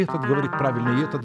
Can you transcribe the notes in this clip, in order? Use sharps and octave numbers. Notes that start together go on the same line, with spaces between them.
C3
G#3
G3
F3
D#3 G3
F3 G#3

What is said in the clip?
этот говорит правильно, и этот